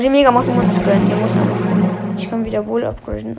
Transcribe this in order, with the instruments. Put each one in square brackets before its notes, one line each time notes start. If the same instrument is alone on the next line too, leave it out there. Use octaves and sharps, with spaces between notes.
[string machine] A#2 F3 F#3 G#3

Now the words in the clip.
die Megabox muss ich gönnen. Die muss einfach gönnen. Ich kann wieder Bull upgraden